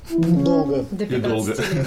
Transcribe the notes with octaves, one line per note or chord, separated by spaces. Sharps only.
E4
E3
F3
C#4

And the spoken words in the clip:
Долго. До и долго.